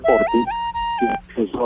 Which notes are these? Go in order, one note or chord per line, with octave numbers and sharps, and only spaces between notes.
E5
A#5
G5
A#5
A#5
G5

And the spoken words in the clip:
Corte, acceso